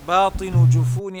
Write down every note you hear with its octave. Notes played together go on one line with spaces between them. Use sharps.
C4
B2